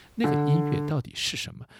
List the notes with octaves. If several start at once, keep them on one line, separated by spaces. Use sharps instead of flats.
D3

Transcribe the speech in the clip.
那个音乐到底是什么？